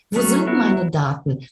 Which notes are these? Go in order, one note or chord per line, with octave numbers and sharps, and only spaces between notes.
F#3 A3 C#4
F#3 B3 E4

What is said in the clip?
Wo sind meine Daten?